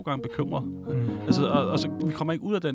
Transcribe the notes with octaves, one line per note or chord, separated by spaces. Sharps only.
A#3
C#3
F#2
A#3
G#2
F#3
F#3
D#4
D#3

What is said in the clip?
gange bekymret. Mm. Altså, og, og så, vi kommer ikke ud af den.